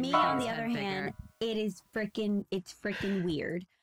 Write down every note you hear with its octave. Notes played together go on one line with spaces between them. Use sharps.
D#5 F5 F#5 B5 C#6 E6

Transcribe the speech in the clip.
Me, on the head other bigger. hand, it is freaking, it's freaking weird.